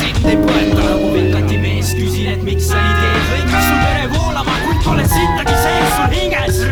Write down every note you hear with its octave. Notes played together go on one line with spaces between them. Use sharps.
G#2 D4 D#4
F4 G#4
D#4 G4 F5 G5
E2 G#2 D3
E2 G#5 B5
A#4 F5 F#5 A5
F#5 G#5 D#6